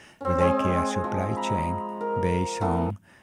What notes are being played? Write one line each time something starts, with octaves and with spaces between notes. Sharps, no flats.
C4 C#4
G#3 C4 D#5 G#5
F3
A#5 B5
A#4
E3 A3 B3